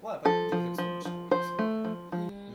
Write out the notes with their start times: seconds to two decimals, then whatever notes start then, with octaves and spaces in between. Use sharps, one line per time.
0.25 F3 A4
0.52 F3
0.78 F3
1.05 F3
1.31 F3 C5
1.59 A3
1.85 F3
2.12 F3